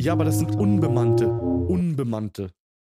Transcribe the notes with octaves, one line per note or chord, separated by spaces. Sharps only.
G#2
G#2
G#2
A#2
A#2
F2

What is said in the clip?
Ja, aber das sind haben. unbemannte, unbemannte